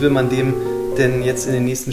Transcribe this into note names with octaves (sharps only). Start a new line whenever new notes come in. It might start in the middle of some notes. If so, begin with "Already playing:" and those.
Already playing: A#2 C4 F#4
A#2 F#4
G4
A#2 G4
A4
A#2 A#4
A#2 C5
A3 D5
A3 D5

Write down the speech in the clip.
will man dem denn jetzt in den nächsten